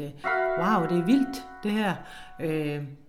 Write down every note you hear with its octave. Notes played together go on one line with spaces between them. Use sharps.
F#4 E5 F5 B5